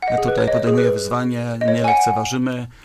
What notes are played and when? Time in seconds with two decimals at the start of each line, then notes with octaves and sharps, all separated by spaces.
0.02 F#5
0.08 D#5
0.18 G#4
0.28 B4
0.38 C#5
0.48 D#5
0.67 G#4
0.78 B4
1.61 D#5
1.68 C#5
1.84 G#5
1.88 F#5